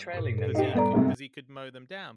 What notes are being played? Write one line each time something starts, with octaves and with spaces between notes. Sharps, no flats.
G2 A#2
A4
D#4 G4
G3 B3 A4 D5 A#5
B1 G#2 C3